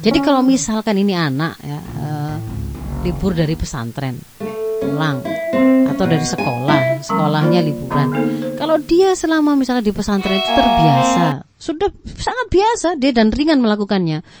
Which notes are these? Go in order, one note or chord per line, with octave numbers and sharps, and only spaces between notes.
C#4
A#2 C#3
A2
G#1 C#2
F#1 C2
D#2
A3
C#4
E4
C4
C#4
B2
G#5
E4
F3 G3 A3 C#4 A#4
A#3 F4 C5 D5 B5
D3 E3 B3 G#4 D#5 D6
A#3 B3 D#4 A4 C5
C5
F#4 E5
A#3 G#5
C4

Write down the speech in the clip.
Jadi kalau misalkan ini anak ya uh, libur dari pesantren, pulang atau dari sekolah, sekolahnya liburan. Kalau dia selama misalnya di pesantren itu terbiasa, sudah sangat biasa dia dan ringan melakukannya.